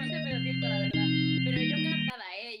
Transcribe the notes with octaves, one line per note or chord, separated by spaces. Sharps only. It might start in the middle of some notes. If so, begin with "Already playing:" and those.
Already playing: D#3 A#3
D#5
C3 F3 C4
D5
C3 F3 C4 D#4
D#3 G3 A#3 D#4
D#4